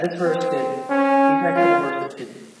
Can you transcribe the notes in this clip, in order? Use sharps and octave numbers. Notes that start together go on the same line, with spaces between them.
C4
C#4
F4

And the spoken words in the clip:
This verse could, these next couple verses could